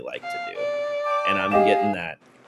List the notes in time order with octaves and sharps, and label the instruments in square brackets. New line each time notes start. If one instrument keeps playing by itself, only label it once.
[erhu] F5
D5
[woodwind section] G5 A5 D6
[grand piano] G4 D#5 E7 [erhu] G#4 [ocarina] F5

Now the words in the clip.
like to do, and I'm getting that